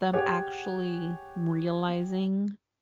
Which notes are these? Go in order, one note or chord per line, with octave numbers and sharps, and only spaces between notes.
G4 G#4 C#5 F#5 G#5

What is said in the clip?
them actually realizing